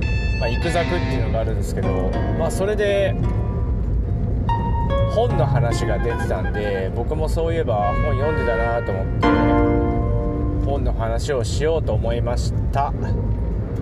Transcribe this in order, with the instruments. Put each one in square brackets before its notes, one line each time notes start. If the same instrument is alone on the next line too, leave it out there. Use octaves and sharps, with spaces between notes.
[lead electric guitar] A5
B3
C3
[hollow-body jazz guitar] F#3 C4 G5
D#2 A#2 A#3 D#4 E4 A#5
F4
G#2 G3
A#5
C#5
C#3
F4
B4
[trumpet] C#5
A#4
[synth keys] A#3 D4 F4 B4 C6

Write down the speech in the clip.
まあ、イクザクっていうのがあるんですけどまあそれで本の話が出てたんで僕もそういえば本読んでたなと思って本の話をしようと思いました。